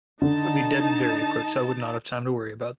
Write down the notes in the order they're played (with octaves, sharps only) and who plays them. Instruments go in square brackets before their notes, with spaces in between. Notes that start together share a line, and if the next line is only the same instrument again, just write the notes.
[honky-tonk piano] D3 [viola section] D#4 A5